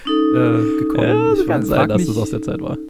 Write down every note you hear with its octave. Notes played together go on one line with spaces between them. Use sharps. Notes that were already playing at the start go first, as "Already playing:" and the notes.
C#4 D#4 A4